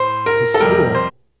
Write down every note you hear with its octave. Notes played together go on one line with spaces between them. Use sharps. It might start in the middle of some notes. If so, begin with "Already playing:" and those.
Already playing: A2 C5
A#4
A4
F2 C3 G3 A#4
C5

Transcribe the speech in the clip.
to school